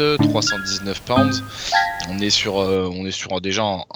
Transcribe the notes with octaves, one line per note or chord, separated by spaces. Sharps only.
A2 D3 D4 D#4
F6 G#6
G#2 C4 D#6 G6
F5 G5 A5 G#6 A#6 B6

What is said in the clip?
319 pounds. On est sur, euh, on est sur déjà